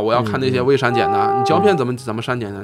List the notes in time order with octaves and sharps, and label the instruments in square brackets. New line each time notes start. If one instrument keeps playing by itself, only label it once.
[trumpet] G4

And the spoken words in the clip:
我要看那些未删减的，你胶片怎么怎么删减的？